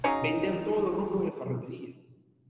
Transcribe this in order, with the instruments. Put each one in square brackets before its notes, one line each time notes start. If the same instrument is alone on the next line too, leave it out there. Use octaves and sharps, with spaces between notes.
[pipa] C#3 F#3 C#4 D#4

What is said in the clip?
vender todo rubro de ferretería.